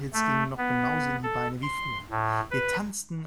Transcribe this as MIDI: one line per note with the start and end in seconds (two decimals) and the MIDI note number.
0.13 0.43 57
0.57 1.16 59
1.23 1.48 69
1.63 1.98 84
2.10 2.40 45
2.51 2.76 71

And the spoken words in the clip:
Hits gingen noch genauso in die Beine wie früher. Wir tanzten